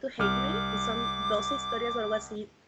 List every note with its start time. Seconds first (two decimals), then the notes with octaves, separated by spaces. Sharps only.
0.19 C2 D6 F6